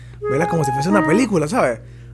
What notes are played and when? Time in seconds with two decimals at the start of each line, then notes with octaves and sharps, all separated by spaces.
0.22 G#4
0.39 G#5
0.62 G#5
0.89 D#4